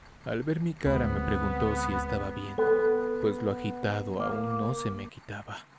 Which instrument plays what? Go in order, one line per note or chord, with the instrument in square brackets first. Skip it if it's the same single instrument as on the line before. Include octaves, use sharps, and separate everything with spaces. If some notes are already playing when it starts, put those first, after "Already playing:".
[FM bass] D2 [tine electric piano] G#3 C4 B5 [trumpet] B3
[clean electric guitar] B3 [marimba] A4
[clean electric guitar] A#3